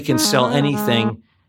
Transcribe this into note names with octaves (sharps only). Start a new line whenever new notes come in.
D#4
G#3
A#3
B3
G#3
G#3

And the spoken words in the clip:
can sell anything